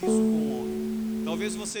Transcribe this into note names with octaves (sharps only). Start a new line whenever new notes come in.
A3 F#4